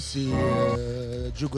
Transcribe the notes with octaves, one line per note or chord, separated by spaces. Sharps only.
F#2 D#3 A3 C#5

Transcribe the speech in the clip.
c'est euh,